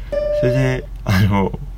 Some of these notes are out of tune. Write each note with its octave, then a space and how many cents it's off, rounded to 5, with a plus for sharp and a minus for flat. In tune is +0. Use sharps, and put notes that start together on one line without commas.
D5 +20